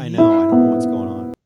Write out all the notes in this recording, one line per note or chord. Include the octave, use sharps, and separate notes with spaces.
E4
B3